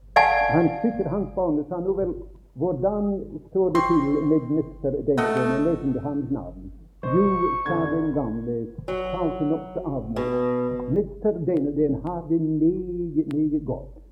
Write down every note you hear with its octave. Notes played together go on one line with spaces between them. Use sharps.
D5 F5 F#5 G#5 A5
C4 C6 C#6
A3 A4 D#5 F#5
A#1 C5 D#5 C#6
F1 D3 G#6
F#3
B2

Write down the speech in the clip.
Han trykket hans hånd og sa nå vel, hvordan står det til med mister denne venn, og nevnte hans navn. Jo, sa den gamle, talte nokså avmålt. Mister denne den har det meget, meget godt.